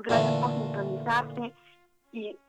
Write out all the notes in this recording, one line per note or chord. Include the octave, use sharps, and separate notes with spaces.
A#2 D3 E3 A3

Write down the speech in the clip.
gracias por sintonizarte. Y